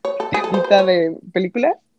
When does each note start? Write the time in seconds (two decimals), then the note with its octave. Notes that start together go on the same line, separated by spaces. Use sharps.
0.05 C#5
0.20 A4
0.34 G#4
0.44 A4
0.54 C5
0.64 C5
0.78 C#5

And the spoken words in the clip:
tiendita de películas.